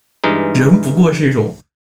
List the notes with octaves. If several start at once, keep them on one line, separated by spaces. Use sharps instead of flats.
G2 E3 G#3 D#4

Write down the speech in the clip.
人不过是一种